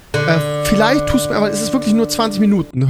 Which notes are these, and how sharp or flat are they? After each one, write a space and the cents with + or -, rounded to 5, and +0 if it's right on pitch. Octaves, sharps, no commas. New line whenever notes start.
D3 +10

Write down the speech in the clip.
Äh, vielleicht tust du mir, aber es ist wirklich nur 20 Minuten.